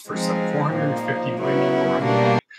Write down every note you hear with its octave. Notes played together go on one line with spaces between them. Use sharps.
F3 G#3 C4 D#4
A#2 F3 A#3 D#4
C#3 F#3 B3 E4
B2 G3 A#3 D4